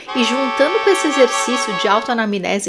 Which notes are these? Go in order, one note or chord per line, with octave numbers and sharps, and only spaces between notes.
G4 A4 C#5